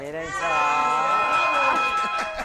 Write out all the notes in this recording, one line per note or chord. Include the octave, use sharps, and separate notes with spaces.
G#5 C6 E6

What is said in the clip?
Mira esa.